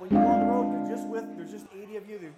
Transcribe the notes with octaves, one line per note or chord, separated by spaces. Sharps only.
G#3 C4 D4 F4 F5